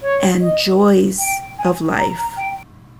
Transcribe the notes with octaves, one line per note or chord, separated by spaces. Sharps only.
C#5
D#5
G5
G#5
A#5
A#5
G5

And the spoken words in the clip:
and joys of life,